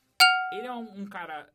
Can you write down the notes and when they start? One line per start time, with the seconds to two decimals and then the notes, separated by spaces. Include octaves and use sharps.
0.20 F#5 F6 F7